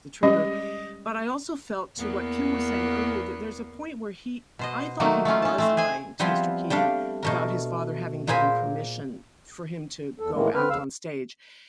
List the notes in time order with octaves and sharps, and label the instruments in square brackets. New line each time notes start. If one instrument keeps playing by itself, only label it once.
[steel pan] G3 G#3 [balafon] C#4 [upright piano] D#5
[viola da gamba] E2 A#3 B3
[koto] B2 C5 D#5
D#3 F#3 A3 A#3 D#4
A3 A#3 C#4 F4
C#4 A5
A3 C4 C5
G#4 C5 G#5
[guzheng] F3 G3 B3 C4 E4 F4
G3 A3 D4 F5
B2 A3 A#4
A#2 A#3 G#4 C5 G#5 B5
[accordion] E2 A4
A2 D#3 E3 G#3 A#3
D3 C4 B4 F6
D#2 C#3 F5 E6